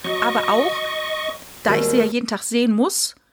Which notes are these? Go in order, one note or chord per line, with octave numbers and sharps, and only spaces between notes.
F#3 D#5 C#6
G#1 D#2 G3 A#4